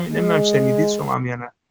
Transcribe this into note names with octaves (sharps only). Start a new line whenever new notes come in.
G#3